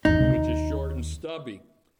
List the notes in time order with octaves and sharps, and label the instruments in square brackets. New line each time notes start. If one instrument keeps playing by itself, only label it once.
[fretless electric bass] G#1 E2 [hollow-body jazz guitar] D#4
[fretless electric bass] C#2 C3 G#3
D#2